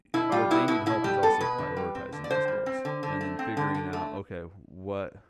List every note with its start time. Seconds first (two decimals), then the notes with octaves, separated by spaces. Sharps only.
0.14 B2 E4
0.32 G3 F4
0.51 B3 E4
0.68 B2 E4
0.86 B2 E4
1.04 G3 G4
1.23 B3 A4
1.41 B2 B4
1.58 D3
1.77 G3
1.95 C4
2.13 D3
2.24 D5
2.31 D3 C5
2.48 G3
2.66 C4
2.85 D3
3.03 D3
3.21 A3
3.39 C4
3.57 D3
3.75 D3
3.93 A3